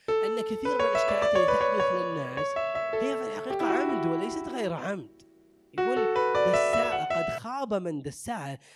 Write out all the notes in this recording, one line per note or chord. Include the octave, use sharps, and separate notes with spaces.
A4
B4
C#5
E5
D5
D5
C#5
B4
C#5
C#5
C#5
E5
E5
A4
G4
E4
F#4
E4
F#4
A4
B4
D5
E5
E5
E5
F#5
E5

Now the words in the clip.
أن كثير من الإشكالات اللي تحدث للناس هي في الحقيقة عمد وليست غير عمد. يقول دساء قد خاب من دساها